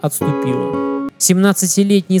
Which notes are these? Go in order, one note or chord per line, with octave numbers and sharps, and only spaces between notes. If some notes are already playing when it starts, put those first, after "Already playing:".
C#4 G#4 B4
C#4
C#4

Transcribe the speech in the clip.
отступило. 17-летний